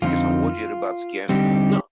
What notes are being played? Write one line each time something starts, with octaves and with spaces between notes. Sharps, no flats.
F2 D3 G#3 C4 D#4 F4
D3 G3 C4 D#4 G4